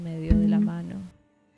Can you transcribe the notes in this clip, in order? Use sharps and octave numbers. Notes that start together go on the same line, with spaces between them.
G#3